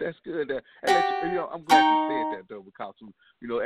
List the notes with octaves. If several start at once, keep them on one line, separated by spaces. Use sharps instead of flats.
F#4 G4 D6
D#4 G5 A#5 C#6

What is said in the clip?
That's good. Uh, and let you, you know, I'm glad you said that though, because you know,